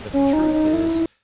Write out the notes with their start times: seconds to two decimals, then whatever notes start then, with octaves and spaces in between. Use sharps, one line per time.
0.13 C#4
0.33 D#4
0.54 D#4
0.73 E4